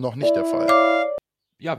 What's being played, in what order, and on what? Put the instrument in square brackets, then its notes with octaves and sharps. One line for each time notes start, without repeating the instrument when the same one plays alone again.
[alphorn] E4 [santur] D5
[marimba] C#5 D6 [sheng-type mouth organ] F5